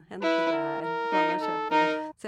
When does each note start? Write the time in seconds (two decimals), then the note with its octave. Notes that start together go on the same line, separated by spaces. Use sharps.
0.22 E4 B4
0.52 A#4
0.82 A#4
1.12 D#4
1.41 A4
1.71 D#4 A#4